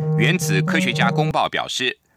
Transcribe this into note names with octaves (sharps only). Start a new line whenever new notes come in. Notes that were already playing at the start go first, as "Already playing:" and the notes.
Already playing: D#3
D#3
F#3
D#3
F#3
D#3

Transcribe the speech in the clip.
原子科学家公报表示，